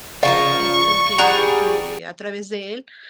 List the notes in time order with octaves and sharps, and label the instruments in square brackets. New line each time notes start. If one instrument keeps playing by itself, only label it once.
[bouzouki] C#3 F3 A#4 [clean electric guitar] D5 F5 [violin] C#6
[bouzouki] G3 D4 G#4 [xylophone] F#5 A#5 F#6